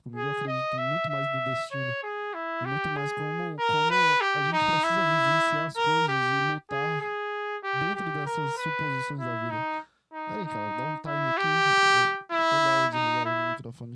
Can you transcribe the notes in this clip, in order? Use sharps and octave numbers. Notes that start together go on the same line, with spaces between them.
G#4
D#5
E5
E5
C#5
G#4
E4
G4
G#4
A#4
B4
G4
D#4
E4
A#4
G4
G#4
G#4
G4
G4
A#4
B4
E4
D#4
D#4
D#4
E4
G4
E4
D#4
E4